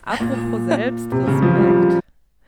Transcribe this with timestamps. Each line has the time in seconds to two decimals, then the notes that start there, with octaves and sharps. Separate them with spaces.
0.20 A#2
1.12 C3
1.27 C#3
1.42 F3
1.58 G3